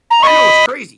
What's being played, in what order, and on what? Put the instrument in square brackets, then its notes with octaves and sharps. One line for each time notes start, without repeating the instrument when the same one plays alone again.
[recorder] A#5
[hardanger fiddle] D#5 [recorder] C#6
[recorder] B5